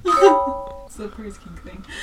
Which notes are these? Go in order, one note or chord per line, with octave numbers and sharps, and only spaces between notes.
C#5 G5 B5 D#6 E6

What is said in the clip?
It's the praise king thing.